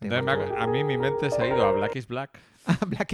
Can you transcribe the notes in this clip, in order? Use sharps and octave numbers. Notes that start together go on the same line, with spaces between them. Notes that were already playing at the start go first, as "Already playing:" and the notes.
A#4
G#4
G4
A#4
G#4
A#4
D5
C5
A#4
C5